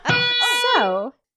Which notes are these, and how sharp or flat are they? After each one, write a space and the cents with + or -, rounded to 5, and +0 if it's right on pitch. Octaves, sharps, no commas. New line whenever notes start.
B4 -25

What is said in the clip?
oh, So